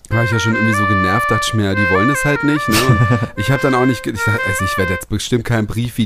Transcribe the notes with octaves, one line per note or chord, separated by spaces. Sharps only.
C5
A#4
C5
D5
C5
D5
C5
A#4
D5
C5
A#4
C5
D5
C5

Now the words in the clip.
War ich ja schon irgendwie so genervt, dachte ich mir, ja, die wollen das halt nicht. Ne? Und ich habe dann auch nicht, ich dachte, also ich werde jetzt bestimmt keinen Brief wie